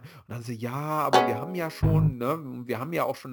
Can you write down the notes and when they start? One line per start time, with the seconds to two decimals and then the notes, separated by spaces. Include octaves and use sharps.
1.13 G#3 B3 C#4
1.83 G#1 D3 D#3